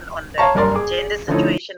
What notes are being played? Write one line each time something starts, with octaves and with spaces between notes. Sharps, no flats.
C#5 F5 A5 A#5 C#6
F#1 G2 A#4 D5 C6
G#4 D6
D3 F3 A3 C#4 D#4 E4